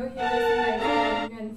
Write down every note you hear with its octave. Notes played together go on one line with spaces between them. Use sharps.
A#4 F#5 A5
C4 D4 A4 F5 A#5